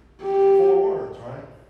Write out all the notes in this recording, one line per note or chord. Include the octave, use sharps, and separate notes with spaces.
G4